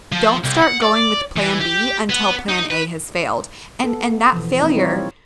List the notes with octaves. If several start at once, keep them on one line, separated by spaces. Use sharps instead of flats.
F3
C2
F#5
D5
E3
G4
B3
D#4
B4
B3 A4
B2 E3 F3
A#3 C4 D#4 E4 D#5
G3 C4 F4 A#4 C#5 D5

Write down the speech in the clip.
don't start going with plan B until plan A has failed. And and that failure